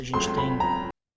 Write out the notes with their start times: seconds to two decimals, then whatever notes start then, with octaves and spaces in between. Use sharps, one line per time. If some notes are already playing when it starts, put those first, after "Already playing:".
0.14 C#2 C#3 F#3 A3 C4 C6
0.38 B5
0.60 A#5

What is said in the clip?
A gente tem